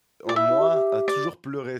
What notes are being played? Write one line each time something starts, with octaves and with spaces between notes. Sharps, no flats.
F4 D5
E4 E5
E4
G4
G4
D5